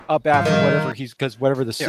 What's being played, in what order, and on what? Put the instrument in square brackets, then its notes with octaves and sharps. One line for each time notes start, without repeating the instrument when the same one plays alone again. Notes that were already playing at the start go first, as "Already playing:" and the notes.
[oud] F3
D#3